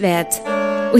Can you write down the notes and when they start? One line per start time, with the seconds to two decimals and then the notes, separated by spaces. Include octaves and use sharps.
0.15 A3 G5
0.45 G#3 D4 A#4 C#5